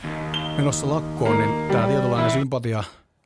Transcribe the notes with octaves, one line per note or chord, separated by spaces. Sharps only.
D#2
G7
A#3
G3 G4
E3 E4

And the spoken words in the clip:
menossa lakkoon, niin tämä tietynlainen sympatia